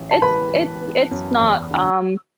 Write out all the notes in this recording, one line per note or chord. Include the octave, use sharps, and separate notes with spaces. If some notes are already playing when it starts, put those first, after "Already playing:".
Already playing: A1
A5
E3 B4 B5
E3
B3
F#2
E2
D3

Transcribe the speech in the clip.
it's, it's, it's not, um,